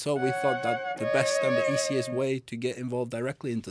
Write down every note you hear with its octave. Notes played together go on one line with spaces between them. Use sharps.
C#5 F#5
C#5 D#5